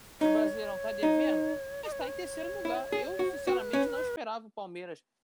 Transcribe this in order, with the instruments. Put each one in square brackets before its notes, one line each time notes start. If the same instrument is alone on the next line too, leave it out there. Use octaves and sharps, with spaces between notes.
[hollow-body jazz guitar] D#4 [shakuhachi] C#5
[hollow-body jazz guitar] D#4
[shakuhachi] D#5
C#5
B4
C#5
[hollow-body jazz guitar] E4
G#4
F#4
[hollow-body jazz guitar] F#4 [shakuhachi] B4
[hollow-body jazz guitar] C#4